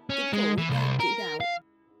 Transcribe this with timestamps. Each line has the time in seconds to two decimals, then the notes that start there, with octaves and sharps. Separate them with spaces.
0.10 C#4
0.33 G#3
0.58 E3
0.69 C2
1.00 A#4
1.41 F5